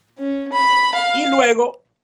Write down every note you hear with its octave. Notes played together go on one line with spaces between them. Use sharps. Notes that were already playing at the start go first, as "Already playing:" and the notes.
C#4
B5
F5